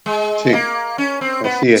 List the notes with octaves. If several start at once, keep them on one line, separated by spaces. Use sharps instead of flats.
G#3
A#3
C#4
C4
B3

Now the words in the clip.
Sí, así es.